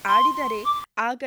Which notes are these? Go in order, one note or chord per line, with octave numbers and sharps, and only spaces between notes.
C6
D6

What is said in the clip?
ಆಡಿದರೆ ಆಗ